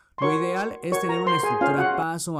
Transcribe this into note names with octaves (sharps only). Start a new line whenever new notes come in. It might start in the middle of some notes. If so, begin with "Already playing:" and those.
C6
F#4 A#4 C#5 C#6
F#4 A#4 C#5 C#6
A#4 A#5
C5 C6
G#4 G#5
C#4 F4 C5 F5
F#4 F#5